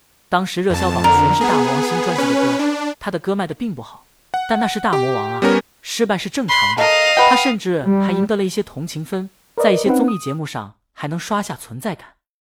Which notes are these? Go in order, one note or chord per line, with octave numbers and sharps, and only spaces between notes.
F2 A5
F2 D3 A#4
B3 G#4
C#4 B4
D4
F#5
G4
G3 B3 C#4 A#4
B5 C6
A4 A#4 D#5 F5 D#6
B4 F#5 G5
G3
A#4 B4 D5 D#5
C4 C#4 D#4 B4 F#5
D#6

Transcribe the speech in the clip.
当时热销榜全是大魔王新专辑的歌，他的歌卖的并不好，但那是大魔王啊，失败是正常的。他甚至还赢得了一些同情分，在一些综艺节目上还能刷下存在感。